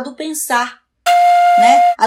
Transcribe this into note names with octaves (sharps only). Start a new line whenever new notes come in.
F5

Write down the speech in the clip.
do pensar, né? A